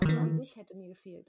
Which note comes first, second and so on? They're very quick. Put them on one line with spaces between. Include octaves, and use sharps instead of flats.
F#3 D#3 E3